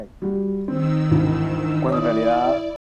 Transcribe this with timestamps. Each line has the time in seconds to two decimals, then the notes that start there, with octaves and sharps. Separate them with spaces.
0.22 G3 F#4
0.68 D#3 C4 E6
1.11 G#1 D2 E3
1.89 E4 C#5 D5 D#6